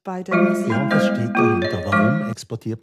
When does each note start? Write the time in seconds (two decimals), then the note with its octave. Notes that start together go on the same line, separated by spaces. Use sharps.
0.31 F3 G3 G#3 F4 F#4 E5
0.70 G#3 B3 E4
0.91 G3 G#3 B3 C5 D#5
1.35 A#3 F4 G#4
1.62 C#5 D#5
1.92 F3 G#3 D6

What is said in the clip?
bei der Musik. Ja, und was steht dahinter? Warum exportiert